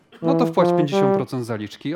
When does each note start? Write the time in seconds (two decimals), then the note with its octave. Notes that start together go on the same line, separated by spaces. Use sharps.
0.23 E3
0.58 F3
0.92 G3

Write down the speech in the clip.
no to wpłać 50% zaliczki.